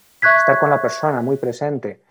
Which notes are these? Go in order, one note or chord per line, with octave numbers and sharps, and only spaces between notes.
E5 C#6 F#6 G#6 B6